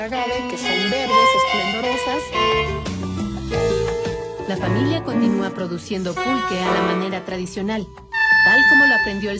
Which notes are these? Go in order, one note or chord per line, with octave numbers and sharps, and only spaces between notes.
B3
G#4 F#5
C5 C6
F5 F#5
B4
A3 F4
G#4 A#4 E5 G5
A2 C#3 F3 A3 D4 F#4
C#3 A#3 C#4 D4
F#4
E3 F#3 G3 A3 F#4
A5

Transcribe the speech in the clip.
agave, que son verdes, esplendorosas. La familia continúa produciendo pulque a la manera tradicional, tal como lo aprendió el